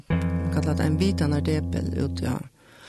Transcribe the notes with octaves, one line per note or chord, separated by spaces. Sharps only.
F2 E3